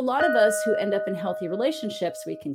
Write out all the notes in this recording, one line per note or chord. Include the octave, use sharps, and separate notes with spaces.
D#5 F#6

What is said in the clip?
lot of us who end up in healthy relationships we can